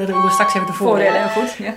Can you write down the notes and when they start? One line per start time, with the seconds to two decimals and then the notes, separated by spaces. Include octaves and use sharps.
0.11 G5 C#6
1.03 E5 A5